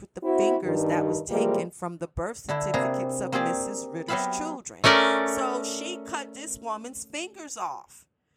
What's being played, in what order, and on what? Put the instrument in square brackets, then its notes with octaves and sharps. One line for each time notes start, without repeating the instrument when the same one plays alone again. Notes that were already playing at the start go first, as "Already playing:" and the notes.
[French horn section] C4 E4 F#4
G2 D#3
C3 E3 F3 G3 G#3 A#3
[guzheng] D3 D4 E4
C3 A#3 G#4 B4 A#5
A#3 C4 G4 G#4 D5
F#3 B3 G4 E5 F5 B5
[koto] A3 C#4 A#4 D5